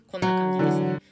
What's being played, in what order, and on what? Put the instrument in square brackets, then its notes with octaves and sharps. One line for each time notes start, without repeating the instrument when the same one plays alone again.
[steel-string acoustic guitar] F#3
[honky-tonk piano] D3 E3